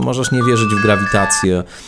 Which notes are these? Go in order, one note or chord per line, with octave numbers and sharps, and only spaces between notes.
F#6
D6
E7
G#6
A6
A5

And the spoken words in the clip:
możesz nie wierzyć w grawitację